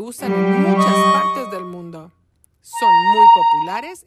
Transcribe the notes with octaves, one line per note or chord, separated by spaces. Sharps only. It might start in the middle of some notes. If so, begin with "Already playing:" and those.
F#3 G3 G4
D#5 C#6
A#5